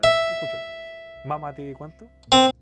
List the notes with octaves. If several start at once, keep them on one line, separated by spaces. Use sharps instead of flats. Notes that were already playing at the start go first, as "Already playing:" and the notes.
E5
C4